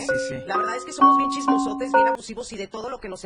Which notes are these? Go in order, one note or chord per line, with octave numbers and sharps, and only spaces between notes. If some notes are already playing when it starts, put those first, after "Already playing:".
Already playing: C#4
C5
F#4 D#6
C#4 C#6
C#4 C6
C5 A#5